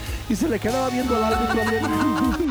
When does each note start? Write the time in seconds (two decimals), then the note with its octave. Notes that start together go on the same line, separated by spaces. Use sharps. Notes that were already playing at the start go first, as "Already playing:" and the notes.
0.63 F#4 F#5 A5
1.07 A3 A4 E6
1.56 A#6
1.87 D#4 C6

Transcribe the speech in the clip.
Y se le quedaba viendo al árbitro, Adriana.